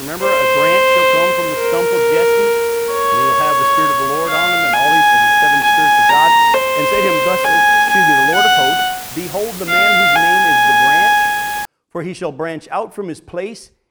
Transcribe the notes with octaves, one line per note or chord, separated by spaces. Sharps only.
C5
A#4
C#5
F5
G#5
G#5
A#5
C5
G#5
G#5
F#5
F5
G#5